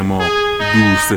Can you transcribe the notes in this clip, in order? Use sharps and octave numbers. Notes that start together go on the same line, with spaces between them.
G#4
D#4